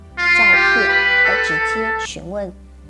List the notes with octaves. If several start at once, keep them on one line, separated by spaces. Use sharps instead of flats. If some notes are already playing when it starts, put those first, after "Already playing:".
F4
G4
B4
A4
A4